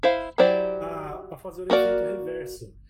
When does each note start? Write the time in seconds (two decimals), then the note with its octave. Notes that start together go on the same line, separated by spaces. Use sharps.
0.03 E4 C5 F5
0.38 F#3 E4 G4 C5 D5
1.70 A#3 F#4 A#4 D5